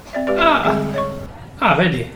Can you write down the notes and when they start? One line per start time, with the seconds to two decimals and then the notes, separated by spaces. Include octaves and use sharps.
0.13 C4 D5 E5
0.27 G#3 G4 B4 D5
0.38 E5
0.64 D3 G3 G#3 C4 G#4 E5
0.94 C#5 D#5 C#6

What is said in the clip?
Ah, ah, vedi?